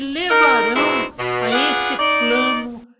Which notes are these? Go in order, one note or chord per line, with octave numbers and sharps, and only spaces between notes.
D#4 A#4
G#2 B2 G#3 C4 E4
B2
F4 G#4 B4 D5 F#5
D#4 D5